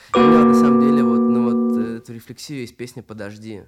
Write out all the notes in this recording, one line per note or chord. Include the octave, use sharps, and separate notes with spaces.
A#3 F#4 B4 D6